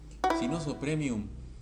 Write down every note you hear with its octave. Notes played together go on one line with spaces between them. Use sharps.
F#4
E4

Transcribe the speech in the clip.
Si no sos premium,